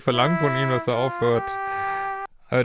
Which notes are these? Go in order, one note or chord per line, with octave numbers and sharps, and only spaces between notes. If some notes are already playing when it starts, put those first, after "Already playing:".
E4
F4
G4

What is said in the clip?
verlangt von ihm, dass er aufhört, äh,